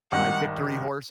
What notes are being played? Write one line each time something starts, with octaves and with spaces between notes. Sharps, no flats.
G#1 G2 D#3 F#5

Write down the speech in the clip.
my victory horse